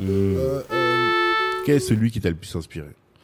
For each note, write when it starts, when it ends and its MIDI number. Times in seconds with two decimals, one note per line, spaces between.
0.07 0.55 67
0.71 1.32 65
0.71 1.66 69
1.39 1.91 66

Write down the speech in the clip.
Euh, euh, Quel est celui qui t'a le plus inspiré